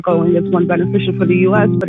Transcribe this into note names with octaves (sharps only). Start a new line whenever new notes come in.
B2 G3 G4
G3 C4
B2
G3 C4
B2 F3 F4